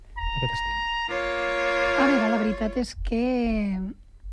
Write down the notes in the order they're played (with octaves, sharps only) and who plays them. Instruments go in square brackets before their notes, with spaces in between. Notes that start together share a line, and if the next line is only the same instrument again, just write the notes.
[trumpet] A#5
[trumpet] A#3 [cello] F4 C#5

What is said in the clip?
d'aquest estil? A veure, la veritat és que